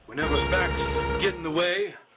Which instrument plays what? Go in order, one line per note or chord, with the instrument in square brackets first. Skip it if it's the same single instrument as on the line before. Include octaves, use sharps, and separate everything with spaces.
[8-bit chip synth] C#2 A#4